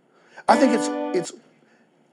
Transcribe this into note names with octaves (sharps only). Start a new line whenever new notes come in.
B3 D4